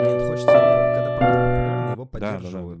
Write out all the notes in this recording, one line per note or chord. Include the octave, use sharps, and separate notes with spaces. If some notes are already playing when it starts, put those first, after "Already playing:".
Already playing: B2 D5
D5
B2 E5
B2 F5